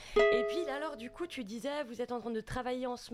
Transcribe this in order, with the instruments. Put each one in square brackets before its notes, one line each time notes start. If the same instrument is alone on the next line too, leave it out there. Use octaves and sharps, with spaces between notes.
[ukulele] G#4 E5